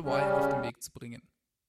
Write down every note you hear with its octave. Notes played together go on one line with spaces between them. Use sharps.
C#3 G3 C#4